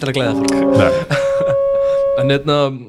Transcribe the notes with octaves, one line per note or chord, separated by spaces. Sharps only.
C#3 G3 C#4
C5
C#5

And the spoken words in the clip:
til að glæða fólk. Nei, en hérna,